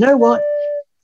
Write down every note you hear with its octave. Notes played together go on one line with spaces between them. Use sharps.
D5